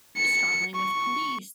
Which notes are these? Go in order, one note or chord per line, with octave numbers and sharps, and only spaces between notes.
C#7
C#6